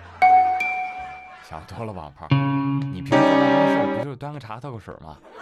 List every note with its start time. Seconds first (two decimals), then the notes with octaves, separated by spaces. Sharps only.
0.22 F#5
0.60 D7
2.31 C#3
3.12 G3 C#4 D#4 G4